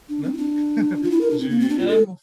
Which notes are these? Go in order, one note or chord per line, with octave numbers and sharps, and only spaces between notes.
D4
C4
E4
D4
F4
E4
A#4
D4
C4
A#3
C4
D4
F4
A4